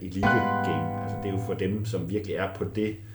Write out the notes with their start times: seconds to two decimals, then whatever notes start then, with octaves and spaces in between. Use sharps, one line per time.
0.23 G#2 G3 G#3 B3 F5 G5 C6 F#6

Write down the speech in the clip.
elite game. Altså det er jo for dem, som virkelig er på det